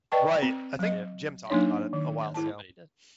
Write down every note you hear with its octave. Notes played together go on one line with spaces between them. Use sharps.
B4 D5 D#5 G5 A5 C#6
C4
F#3 D#5
F#3 A#3 D4 D#4 C#5
D#3
E4 A5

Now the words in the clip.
Right. I think Yeah. Jim talked Yeah. about it a while Yeah, ago. somebody did.